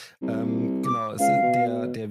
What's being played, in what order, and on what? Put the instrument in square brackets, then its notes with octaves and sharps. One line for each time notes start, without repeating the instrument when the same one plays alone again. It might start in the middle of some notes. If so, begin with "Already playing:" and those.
[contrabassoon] C2
[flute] D6
[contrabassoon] C#2 [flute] F5
[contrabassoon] B2